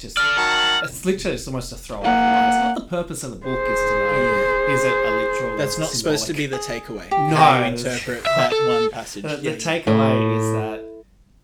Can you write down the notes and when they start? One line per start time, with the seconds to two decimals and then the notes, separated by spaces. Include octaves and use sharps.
0.17 A4 D5 F6
0.37 D#3 F#3 F#5 A5
2.02 A#3 F#5
3.47 G#4 C5
6.53 G#4
7.11 G4
7.39 A#4 G5 A5 D6
8.27 E5
8.52 A4
9.87 A2